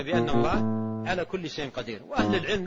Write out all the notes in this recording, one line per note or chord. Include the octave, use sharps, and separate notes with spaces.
A#2
A#2
A2
G#2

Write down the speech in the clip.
بأن الله على كل شيء قدير. وأهل العلم